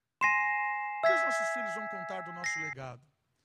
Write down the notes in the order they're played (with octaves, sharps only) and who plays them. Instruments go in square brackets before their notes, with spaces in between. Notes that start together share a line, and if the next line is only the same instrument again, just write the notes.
[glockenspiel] G#5 C7 E7 [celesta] C6 A#6
[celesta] E5 [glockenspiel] E6 G#6 B6
[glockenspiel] A#6 C7